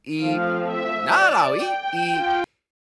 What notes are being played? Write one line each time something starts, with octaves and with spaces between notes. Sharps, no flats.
F3 A3 C4 F5
E5
D5
G5
F4